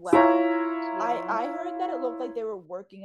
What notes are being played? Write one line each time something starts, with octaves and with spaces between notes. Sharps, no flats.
E4 F4 C#5 A#5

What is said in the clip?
well. I, I heard that it looked like they were working